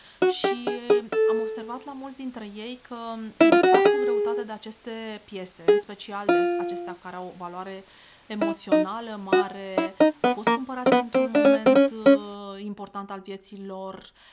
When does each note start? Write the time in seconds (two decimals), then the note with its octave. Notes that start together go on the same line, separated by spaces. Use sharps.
0.22 F#4
0.44 G4
0.67 G#4
0.90 G#4
1.12 A4
3.40 E4
3.52 F4
3.63 F#4
3.74 G4
3.85 G#4
5.68 G#4
6.29 F4
8.41 E4
8.72 D#4
9.33 F#4
9.78 E4
10.00 D#4
10.24 B3
10.47 A#3
10.86 C4
10.92 B3
11.14 C4
11.35 D4
11.45 C#4
11.66 C4
11.75 C#4
12.06 C#4